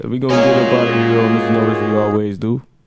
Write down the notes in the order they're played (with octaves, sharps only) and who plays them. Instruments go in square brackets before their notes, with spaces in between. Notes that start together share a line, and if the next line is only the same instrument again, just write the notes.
[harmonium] G#3 F#4 [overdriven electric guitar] A#3 F4 [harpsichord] C#4 D#4 [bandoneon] G#4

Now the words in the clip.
we gonna get up out of here on this note as we always do.